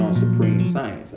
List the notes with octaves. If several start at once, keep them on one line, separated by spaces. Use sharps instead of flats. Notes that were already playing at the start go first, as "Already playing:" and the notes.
Already playing: F3 F#3
A#2
F3
F#3